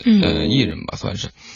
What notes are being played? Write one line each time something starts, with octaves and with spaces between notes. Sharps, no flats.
A#2 G#3 D#4 G#4 B4